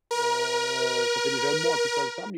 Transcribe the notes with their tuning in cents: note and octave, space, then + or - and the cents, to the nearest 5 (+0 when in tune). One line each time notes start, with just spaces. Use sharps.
A#4 +35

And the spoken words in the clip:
Euh, ça fait déjà un mois qu'ils sont ensemble.